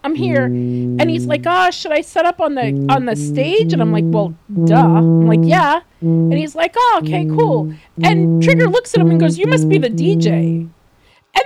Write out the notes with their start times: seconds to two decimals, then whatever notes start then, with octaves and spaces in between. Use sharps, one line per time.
0.18 B2
2.62 C#3
3.11 D3
3.60 E3
4.58 E3
6.03 E3
7.01 D#3
7.98 E3
8.96 E3
9.44 D#3
9.93 E3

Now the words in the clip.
I'm here. And he's like oh should I set up on the on the stage? And I'm like well duh. I'm like yeah. And he's like oh okay cool. And Trigger looks at him and goes you must be the DJ and